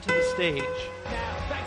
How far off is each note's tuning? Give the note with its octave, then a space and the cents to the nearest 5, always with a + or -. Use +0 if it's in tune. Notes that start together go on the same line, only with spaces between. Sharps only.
B4 +40
B4 +45